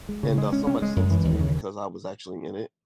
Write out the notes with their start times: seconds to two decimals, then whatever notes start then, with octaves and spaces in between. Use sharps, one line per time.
0.09 G#3
0.23 C#3
0.38 G#3
0.53 C#4
0.67 C#4
0.82 G#3
0.96 F#2
1.11 E3
1.25 D#2
1.40 C#3